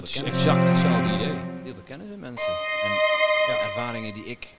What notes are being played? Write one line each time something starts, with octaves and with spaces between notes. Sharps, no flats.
C3 F3 F#3 C4
D#5 C6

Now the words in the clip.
dat veel is exact hetzelfde idee. Er zit heel veel kennis in mensen. En ja. ervaringen die ik